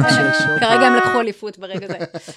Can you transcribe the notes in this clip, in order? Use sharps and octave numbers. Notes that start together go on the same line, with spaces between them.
D#4 G5
F#4 D#5